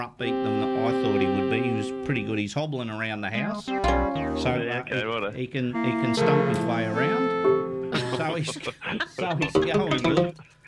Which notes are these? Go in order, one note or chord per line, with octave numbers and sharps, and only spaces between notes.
C4 G4
G#3
G3 C4
B1 C#4 F4
D#2 D#3
A#3 E4
C#3 F3 A3 A#4
E4
C4 A4
G4
B2
A5
D#2
G#3
D#4
E3
F3